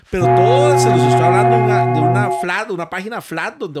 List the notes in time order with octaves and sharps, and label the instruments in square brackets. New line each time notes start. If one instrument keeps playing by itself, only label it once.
[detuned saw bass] B2 [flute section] F#4 F5 G#5